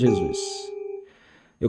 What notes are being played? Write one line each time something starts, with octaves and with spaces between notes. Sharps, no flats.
G4 G#4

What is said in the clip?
Jesus. Eu